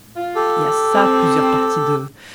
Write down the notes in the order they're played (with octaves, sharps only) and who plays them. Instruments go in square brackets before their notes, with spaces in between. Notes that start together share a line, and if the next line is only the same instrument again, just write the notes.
[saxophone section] F4
[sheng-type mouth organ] G4 A4
[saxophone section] C4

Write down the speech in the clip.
il y a ça, plusieurs parties de,